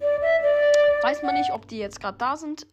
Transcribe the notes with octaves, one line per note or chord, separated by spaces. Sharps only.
D5
E5
D5
F#5